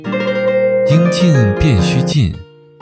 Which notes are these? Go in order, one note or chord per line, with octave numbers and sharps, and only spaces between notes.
A#2 G3 D4 A#4
C5
A#4
C5
A#4
C5
D2 D3 F3 C4 D#4 D#5
D5
A#4
G#4
F4
F2 D3 F3 C4 D#4